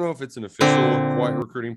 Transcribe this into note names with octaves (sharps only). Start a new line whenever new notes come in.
A#2 D3 C4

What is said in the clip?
know if it's an official quiet recruiting